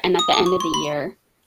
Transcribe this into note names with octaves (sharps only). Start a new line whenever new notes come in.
D#6
D6
C#6
C6
B5